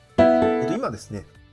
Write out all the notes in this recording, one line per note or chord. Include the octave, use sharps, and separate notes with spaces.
B3 E4
A4